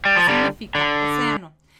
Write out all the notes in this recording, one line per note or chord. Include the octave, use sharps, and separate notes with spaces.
G3
F3
D3 G3
D3